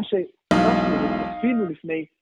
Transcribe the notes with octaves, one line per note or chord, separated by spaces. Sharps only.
E1 B1 D#4 F5